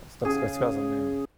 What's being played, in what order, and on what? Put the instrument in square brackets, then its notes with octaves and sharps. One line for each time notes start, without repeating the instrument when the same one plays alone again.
[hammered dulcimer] C#3 [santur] G#4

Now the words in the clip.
так сказать, связаны